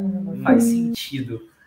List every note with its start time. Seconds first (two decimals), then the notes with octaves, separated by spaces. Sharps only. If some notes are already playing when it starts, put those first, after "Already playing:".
Already playing: G3
0.48 C4
0.52 A#3